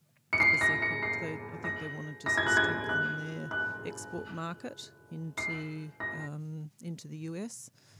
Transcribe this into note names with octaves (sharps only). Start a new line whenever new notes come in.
C#7
C7
A#6
C#7
C7
A#6
A#6
G#6
F#6
G#6
F#6
F#6
C7
A#6